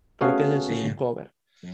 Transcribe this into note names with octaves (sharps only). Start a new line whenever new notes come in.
A3 B3 C#4 F#4 G#4 F5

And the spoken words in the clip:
Creo que ese es un cover.